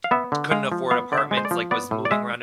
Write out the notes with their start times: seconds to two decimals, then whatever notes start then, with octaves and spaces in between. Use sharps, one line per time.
0.04 F5
0.11 B3 E5
0.32 D3
0.51 G#3 F5
0.72 F3
0.91 B3 F5
1.12 D3 D5
1.18 E5
1.31 G#3
1.37 C5
1.45 D5
1.51 F3
1.71 B3 D5
1.91 A2
2.05 D5
2.11 G#3 E5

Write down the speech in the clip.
couldn't afford apartments, like was moving around.